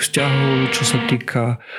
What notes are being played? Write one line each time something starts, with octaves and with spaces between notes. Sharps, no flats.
A#3 B3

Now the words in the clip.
vzťahov, čo sa týka